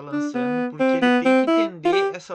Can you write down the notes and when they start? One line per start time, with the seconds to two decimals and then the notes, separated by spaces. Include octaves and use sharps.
0.12 D4
0.35 B3
0.80 C4
1.02 B3
1.25 C4
1.47 E4
1.85 F4
1.92 G4